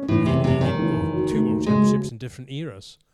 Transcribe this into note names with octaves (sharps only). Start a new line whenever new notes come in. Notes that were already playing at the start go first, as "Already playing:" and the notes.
Already playing: C#4
A2 E3
F#1 C3
F#1 C3
F#2 D#3
E3
F#1
F#3
A3
D#2
C#3 G#3
F#3